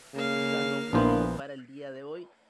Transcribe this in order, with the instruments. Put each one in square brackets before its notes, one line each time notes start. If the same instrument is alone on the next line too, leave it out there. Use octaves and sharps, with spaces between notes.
[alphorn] C#3 [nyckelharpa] A#3 F5
[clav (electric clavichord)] A#1 C5 [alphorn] A#3 [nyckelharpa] B3 [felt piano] D4 E4